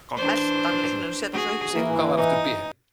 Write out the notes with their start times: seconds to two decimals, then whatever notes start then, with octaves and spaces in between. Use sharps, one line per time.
0.17 E3 D4 C5
1.32 F#4 G#4
1.73 E3 A#3
2.17 D#4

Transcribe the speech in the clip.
meldan einhvern veginn og setja hann svo upp í sig Hvað var aftur B?